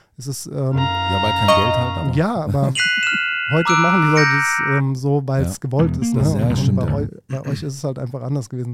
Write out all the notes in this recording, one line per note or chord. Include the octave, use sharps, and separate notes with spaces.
F#2 F5 A#5
D#5 C#6
F#6 B6 C7 D#7 F7 F#7
F6 E7
A#5 D6 E6 F#6 D7
G6 A#6 C#7 D7
E1 E2 E3
A#3
G#1 C#2 G#2 F3
D#1 D3
B1 G2
G#1 D2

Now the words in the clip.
Es ist, ähm, Ja, weil kein Geld halt, aber ja, aber heute machen die Leute das ähm, so, weil es Ja. gewollt ist. Ne? Das- ja, und das stimmt, und bei, ja. eu, bei euch ist es halt einfach anders gewesen.